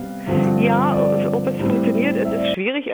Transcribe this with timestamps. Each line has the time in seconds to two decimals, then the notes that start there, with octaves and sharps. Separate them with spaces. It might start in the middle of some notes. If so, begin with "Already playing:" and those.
Already playing: C3 G3 B3 F5
0.26 G2 D3 F3 C4
0.93 D5
1.59 A2 G3 C4
2.25 E5
2.36 D5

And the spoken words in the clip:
Ja, ob es funktioniert, es ist schwierig.